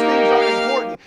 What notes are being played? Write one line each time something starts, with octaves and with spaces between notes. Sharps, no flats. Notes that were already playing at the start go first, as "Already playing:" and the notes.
Already playing: A#3 D#4 G4
F5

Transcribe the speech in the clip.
things aren't important.